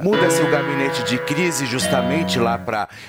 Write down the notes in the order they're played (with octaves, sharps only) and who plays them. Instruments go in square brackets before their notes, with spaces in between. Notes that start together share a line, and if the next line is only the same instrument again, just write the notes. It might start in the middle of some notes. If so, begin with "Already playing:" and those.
[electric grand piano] C#3 E3 [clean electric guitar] E4 B4
[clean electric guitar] F#2 D#5 F5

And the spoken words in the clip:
Muda-se o gabinete de crise justamente lá para